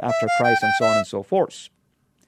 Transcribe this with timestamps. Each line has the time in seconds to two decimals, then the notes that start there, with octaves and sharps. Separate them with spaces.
0.08 E5
0.27 F5
0.43 G5
0.61 G5
0.81 E5